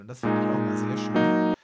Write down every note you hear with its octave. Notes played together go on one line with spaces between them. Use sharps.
A#2 G#3 D#4
F#3 A#3 D#4